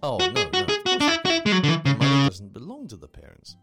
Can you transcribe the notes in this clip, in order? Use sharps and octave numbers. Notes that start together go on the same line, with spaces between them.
F#4
G#4
F#4
G#4
F#4
D4
E4
F#4
E4
G#3
F#3
D3
E3
C#3
C#3